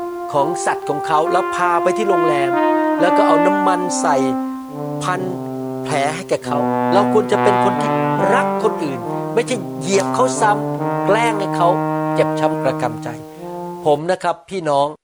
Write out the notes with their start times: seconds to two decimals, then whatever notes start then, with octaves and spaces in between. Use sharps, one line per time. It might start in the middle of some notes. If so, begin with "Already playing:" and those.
Already playing: F4
0.37 G4
0.80 G4
1.24 F4
1.67 F4
2.10 F4
2.53 D#4
2.97 D4
3.83 C4
4.71 D3
5.13 C3
6.44 B2
7.30 B2
7.75 D3
8.17 G3
8.61 F3
9.04 D#3
9.48 C3
9.91 C3
10.35 D3
10.78 D#3
11.21 D#3
13.38 F3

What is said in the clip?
ของสัตว์ของเขาแล้วพาไปที่โรงแรมแล้วก็เอาน้ำมันใส่พันแผลให้แก่เขาเราควรจะเป็นคนที่รักคนอื่นไม่ใช่เหยียบเขาซ้ำแกล้งให้เขาเจ็บช้ำกระกำใจผมนะครับพี่น้อง